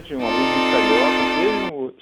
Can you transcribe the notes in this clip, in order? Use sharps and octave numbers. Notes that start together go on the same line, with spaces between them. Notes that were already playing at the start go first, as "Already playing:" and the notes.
C4 D#4 F4 A4 D5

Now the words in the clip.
de um, alguém muito carioca, mesmo